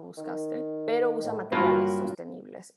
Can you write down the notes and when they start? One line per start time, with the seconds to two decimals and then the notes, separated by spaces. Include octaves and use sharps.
0.18 D#3
1.24 A2
1.52 G2 F#3 A#3 F4 F#4 A#4 B5